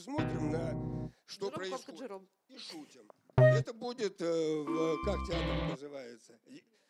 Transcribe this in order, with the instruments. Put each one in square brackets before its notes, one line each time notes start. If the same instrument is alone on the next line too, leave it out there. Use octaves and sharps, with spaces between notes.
[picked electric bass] A1 B2 D#3
[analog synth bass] C3 [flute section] D#5
[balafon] C4 E4 [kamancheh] C6 D6
[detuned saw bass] C2
[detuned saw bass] B1 [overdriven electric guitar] D#3 E3 [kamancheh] D4 C5